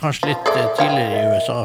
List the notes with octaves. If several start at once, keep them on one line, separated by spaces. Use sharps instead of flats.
F3 A5
G#4 A4 D5 E5
A#4
C#5 F5 G5
A#4 D#5 E5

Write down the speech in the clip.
kanskje litt eh, tidligere i USA